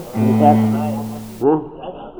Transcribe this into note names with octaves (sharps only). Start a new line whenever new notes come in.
A2